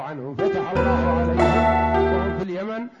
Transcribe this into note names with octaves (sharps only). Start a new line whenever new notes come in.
G4
D#2 C4 B4
F#4 E5 A5
G4